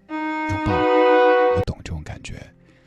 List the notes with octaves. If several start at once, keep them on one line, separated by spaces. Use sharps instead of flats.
D#4
F#4 B4